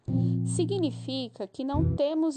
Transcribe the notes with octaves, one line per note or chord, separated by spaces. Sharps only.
A#2 F3 C4
F2 B2 E3